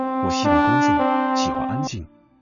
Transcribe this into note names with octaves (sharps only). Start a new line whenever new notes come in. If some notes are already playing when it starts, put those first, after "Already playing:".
Already playing: C4
D4
C4
C4